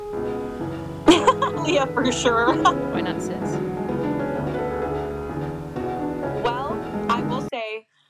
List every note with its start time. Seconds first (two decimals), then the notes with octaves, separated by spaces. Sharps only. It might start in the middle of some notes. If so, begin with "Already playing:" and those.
Already playing: G#4
0.13 C#2 B2
0.60 F#2 C#3 E3
1.06 G#2 E3 G#4
1.42 B4
1.53 E2 D3 A4
1.78 B4
2.00 D2 C#3 E3 A4
2.24 G#4
2.47 C#2 C#3 E3 E4
2.59 C#4
2.71 B3
2.82 B3
2.94 G#2 E3 A3
3.18 F#3
3.41 E2 G#3
3.44 D3
3.53 F#3
3.77 G#3
3.88 C#2 C#3 E3 B3
4.03 D4
4.19 C#4
4.35 D2 D3 B3
4.47 F#4
4.54 B4
4.58 A4
4.71 G#4
4.82 D2 D3 G#4
5.29 E2 D3
5.76 B2 F#4
5.80 E2
5.99 D4
6.23 C#2 C#3 E3 C#4
6.70 E2 B2 A3
6.93 G#3
7.08 A3
7.16 E2 D3 G#3